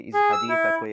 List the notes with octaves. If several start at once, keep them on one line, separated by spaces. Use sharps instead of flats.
G#4
E6
E4